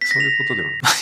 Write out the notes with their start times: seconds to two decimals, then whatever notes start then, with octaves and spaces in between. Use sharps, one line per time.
0.01 B6
0.11 A#6
0.20 F7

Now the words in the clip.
そういうことでもない。